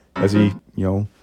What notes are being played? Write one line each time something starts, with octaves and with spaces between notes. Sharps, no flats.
F#2
C#3 F3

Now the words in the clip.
as he, you know,